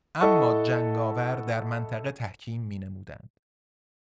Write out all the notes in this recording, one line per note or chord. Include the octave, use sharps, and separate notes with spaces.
E4 A4 D#5 F#5 A5 C#6